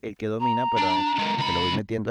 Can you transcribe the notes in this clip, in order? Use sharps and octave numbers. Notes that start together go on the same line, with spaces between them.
A#5
D4
G#3 A#3
C#2 B5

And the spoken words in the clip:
el que domina, pero te lo voy metiendo